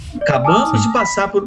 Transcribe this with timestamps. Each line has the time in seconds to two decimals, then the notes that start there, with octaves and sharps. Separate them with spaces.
0.21 D5
0.44 G#5 A5 D6 D#6 F6
0.97 B5 B6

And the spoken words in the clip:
Acabamos Sim. de passar por.